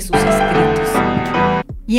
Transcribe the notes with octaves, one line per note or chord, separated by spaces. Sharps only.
G1 G2 D3 A3 G5
E5
G5
E2 D3 A3
E2 B2 G3
E2 E3 G3 B4